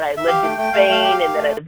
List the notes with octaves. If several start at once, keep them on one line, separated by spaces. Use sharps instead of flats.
E5
G4 F5
A3 G5
A3 G5
A3 F5
G5
A3 F5
G4 G5
F5
G4
A3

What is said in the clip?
I lived in Spain, and then I lived